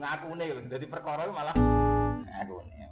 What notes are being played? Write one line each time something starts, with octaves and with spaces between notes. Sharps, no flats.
A1 B3 D4 G#4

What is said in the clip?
ngakune lho. Dadi perkara malah ngakune.